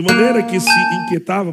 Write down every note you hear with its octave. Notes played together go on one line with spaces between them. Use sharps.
A#3 F#6
G#5 A5 G6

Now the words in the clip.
maneira que se inquietava